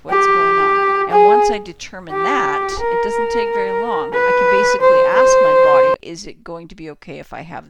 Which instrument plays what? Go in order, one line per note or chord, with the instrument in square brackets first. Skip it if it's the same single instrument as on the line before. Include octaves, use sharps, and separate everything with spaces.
[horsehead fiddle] G4
G#4
G4
A#4
B4
C5
C5